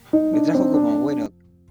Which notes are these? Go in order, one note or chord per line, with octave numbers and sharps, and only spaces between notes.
D#4
D4
C4
D4